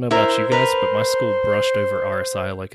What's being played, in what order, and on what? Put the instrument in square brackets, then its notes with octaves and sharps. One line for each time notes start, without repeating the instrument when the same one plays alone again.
[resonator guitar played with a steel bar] E4 A#4 [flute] C5
[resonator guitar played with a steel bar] A#4 B4